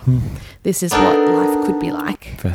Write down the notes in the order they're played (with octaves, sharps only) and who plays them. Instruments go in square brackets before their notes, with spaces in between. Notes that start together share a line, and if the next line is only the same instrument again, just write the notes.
[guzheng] B3 D4 D#4 A4 A#4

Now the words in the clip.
Hmm. This is what life could be like,